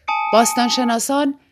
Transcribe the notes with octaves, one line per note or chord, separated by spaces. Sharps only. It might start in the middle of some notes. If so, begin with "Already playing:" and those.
G#5 A5 D#6 C#7 D7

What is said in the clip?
باستانشناسان